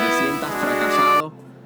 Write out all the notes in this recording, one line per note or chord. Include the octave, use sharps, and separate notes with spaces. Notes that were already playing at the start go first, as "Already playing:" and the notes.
Already playing: B3 E4
G#3 D4 F#4
D5